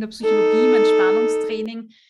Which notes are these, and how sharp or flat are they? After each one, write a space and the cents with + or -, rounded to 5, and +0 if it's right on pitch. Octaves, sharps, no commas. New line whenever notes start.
D#4 -5 A4 +0